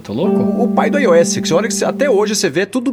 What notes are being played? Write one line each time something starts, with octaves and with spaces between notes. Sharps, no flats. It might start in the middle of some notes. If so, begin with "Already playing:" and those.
G3 A3 G4